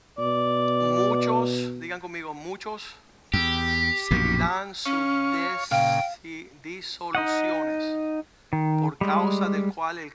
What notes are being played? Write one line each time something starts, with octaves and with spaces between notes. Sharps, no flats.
B2 D5
E2 G4
A#1 F#2 B2
C#4 C#5 F5 C#6
A#2 C#3 F5 G5
D#4 D#5 F#5
D#3
G3 G#3